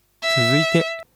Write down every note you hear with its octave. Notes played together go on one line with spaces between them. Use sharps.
E5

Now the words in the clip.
続いて